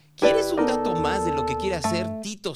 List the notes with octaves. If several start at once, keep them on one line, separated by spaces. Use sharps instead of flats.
G1 E4 G4 B4 D5
B3 D#4 A4 A#4 D5
D#2
G2 A3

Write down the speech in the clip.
¿quieres un dato más de lo que quiere hacer Tito